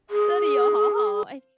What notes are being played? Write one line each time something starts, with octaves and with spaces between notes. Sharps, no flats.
G#4